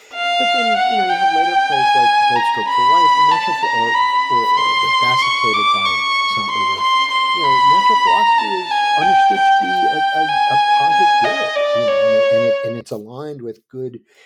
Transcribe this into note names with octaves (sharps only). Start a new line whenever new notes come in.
F5
F#5
G5
G#5
A#5
B5
A5
A#5
B5
C6
C#6
D6
C#6
C6
C6
C6
B5
A#5
A5
G#5
G5
G5
G5
G#5
G#5
D#5
D5
C#5